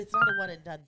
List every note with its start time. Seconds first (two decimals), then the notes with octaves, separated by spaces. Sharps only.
0.14 D#6
0.22 F6
0.29 G6